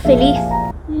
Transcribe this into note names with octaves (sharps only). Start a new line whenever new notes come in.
A#2 F3 G#3 E5
F5
G#5
A#5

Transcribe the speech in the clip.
feliz.